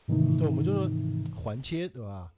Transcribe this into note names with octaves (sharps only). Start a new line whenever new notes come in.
G#2 C3 D#3 E3 A3 D#4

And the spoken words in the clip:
嗯。对，我们就说环切，对吧？